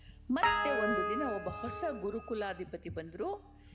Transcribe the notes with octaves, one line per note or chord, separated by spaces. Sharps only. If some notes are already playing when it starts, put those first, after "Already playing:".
G#3 G#4 A#5 E6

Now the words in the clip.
ಮತ್ತೆ ಒಂದು ದಿನ ಒಬ್ಬ ಹೊಸ ಗುರುಕುಲಾಧಿಪತಿ ಬಂದರು.